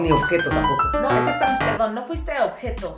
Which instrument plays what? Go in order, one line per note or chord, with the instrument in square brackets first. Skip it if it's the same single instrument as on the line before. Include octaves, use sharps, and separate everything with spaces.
[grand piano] B5
F#6
G6
D#3
B5
E6
D4
B2
F5
G5
G1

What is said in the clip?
ni objeto tampoco. No, exactamente, perdón, no fuiste objeto.